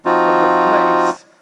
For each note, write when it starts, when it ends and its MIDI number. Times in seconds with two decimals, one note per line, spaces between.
0.05 1.10 53
0.05 1.10 60
0.05 1.10 63
0.05 1.10 65
0.05 1.10 66